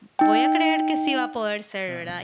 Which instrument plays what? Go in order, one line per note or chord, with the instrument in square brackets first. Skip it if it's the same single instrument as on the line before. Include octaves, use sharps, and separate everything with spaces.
[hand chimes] D#4 G5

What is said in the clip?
voy a creer que sí va a poder ser, ¿verdad?